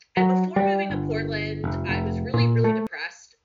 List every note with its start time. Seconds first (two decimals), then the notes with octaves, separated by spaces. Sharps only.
0.17 F#3
0.56 G3
0.90 G1
1.64 F1
1.89 F1
2.34 A#2
2.64 A3